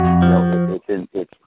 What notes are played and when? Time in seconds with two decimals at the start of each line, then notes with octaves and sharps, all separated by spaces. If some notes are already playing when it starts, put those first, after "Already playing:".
Already playing: F2 F#4
0.22 F3